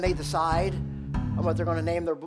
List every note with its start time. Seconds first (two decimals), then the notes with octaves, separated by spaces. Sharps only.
0.06 D3
0.51 C#2 C#3
1.14 E2 G#2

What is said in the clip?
they decide on what they're going to name their,